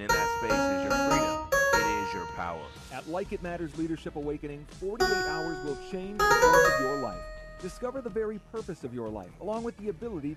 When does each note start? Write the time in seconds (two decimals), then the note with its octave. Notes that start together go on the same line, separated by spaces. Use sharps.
0.09 A#4
0.50 C#4
0.91 C#4
1.11 D#4
1.52 C#5
1.73 A#4
5.00 F#4
6.20 G#4
6.31 A#4
6.42 B4
6.53 C#5
6.65 D#5